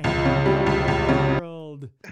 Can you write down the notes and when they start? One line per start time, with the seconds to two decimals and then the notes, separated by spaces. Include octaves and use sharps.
0.04 C#2
0.25 C#3
0.46 G3
0.66 C#2
0.88 C#2
1.09 C#3